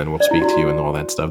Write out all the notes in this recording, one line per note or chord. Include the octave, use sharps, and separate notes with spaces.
D5
E4
F#4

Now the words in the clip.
then we'll speak to you and all that stuff.